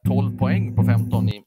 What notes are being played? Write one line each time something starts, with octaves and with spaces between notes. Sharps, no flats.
A2 F#3 B3
A2 F#3 B3
A2 F#3 B3
A2 F#3 B3